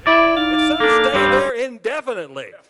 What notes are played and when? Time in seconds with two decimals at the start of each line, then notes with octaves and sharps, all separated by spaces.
0.07 E4 D5
0.36 D#4 F5
0.80 A#3 D4 A4
1.14 G2 G3 C4 G4